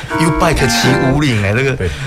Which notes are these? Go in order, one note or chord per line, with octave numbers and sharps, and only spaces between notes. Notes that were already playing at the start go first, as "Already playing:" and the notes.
D#4 E4 A#4 C#6 F#6
A#3 F5 G5 A5
G2 E3 G3 F4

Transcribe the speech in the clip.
，U bike 骑五岭哎，那个对